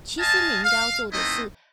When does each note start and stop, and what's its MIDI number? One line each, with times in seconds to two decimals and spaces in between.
0.20 0.60 75
0.20 0.60 77
0.20 0.60 80
0.20 0.60 81
0.64 1.00 77
1.12 1.43 57
1.12 1.43 59
1.12 1.43 60
1.12 1.43 63
1.12 1.43 64
1.12 1.43 75